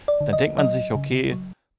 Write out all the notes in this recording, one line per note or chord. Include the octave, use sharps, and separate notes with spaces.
D5
D3
D#5
F#3 D#5
C#3
F#3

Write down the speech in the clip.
dann denkt man sich, okay,